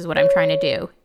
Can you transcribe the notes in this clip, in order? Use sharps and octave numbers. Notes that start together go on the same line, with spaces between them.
C#5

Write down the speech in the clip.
is what I'm trying to do.